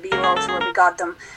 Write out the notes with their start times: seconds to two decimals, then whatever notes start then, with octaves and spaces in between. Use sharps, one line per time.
0.12 C#2 C#3 F#3 A#3 A#4
0.24 G#4
0.37 A4
0.49 G#4
0.61 A#4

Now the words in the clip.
b-rolls where we got them.